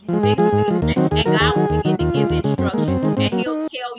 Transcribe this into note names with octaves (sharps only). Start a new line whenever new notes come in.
F3 G#3
G#2 G#4
F3 G#3 G#4
G#2
F3 G#3
D#2 A#3
D#3 F#3 C4
D#2 G#4
D#3 F#3 A#4
D#2 G#4
D#3 F#3
D#2
D#3 F#3
D#2 F4
C#3 G#3
D#2
C#3 G#3
F#2 C4
D#3 G#3 A#3
F#2 C4
D#3 G#3
G#2 C4
F#3 A#3
D#4